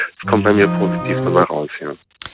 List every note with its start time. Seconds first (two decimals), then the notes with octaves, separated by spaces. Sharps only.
0.24 G2
0.59 F3 D#4
1.04 C3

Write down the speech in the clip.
Das kommt bei mir positiv dabei raus, ja.